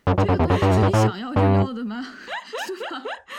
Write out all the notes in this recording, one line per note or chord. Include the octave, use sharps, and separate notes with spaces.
F#2
G2
F#2
E2
F#2
G2
F#2
A2
G2
A2
G2